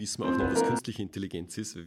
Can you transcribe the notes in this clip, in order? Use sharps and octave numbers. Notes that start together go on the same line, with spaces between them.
F3 C4 C5
B3 B4
F3 A#3 A#4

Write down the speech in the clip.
wissen wir auch nicht, was künstliche Intelligenz ist.